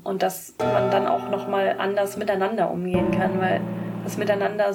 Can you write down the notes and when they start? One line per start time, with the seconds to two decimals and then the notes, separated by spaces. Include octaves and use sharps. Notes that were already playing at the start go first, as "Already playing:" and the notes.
0.59 B2 G3 A4 D#5
2.94 A#2 F3 G3 G#3 E4 F#4 C#5 D5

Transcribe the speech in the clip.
und dass man dann auch nochmal anders miteinander umgehen kann, weil das Miteinander